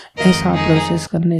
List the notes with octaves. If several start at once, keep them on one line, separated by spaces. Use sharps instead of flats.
F2 D#3 G#3 A#4 D#5
D#4 G#4